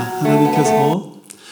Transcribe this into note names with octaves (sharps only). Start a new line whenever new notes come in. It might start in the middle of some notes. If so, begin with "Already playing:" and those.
Already playing: F#3
A3
B3
B3
A3